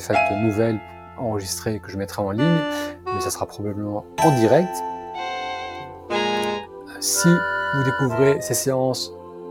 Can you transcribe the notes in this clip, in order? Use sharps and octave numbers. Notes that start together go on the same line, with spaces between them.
E5 F5 G#5 D#7
D4
F#4
E4 G5 A5
C5 F#5
A#2 G#3 G#5 A#5
D5 B5 F6 F#6
A#4 E5 A5 C6
D#5